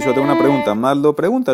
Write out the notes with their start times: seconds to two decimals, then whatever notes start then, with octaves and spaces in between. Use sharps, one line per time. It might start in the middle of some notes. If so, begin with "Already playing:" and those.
0.01 D4
0.17 D4
0.24 E4
0.46 D4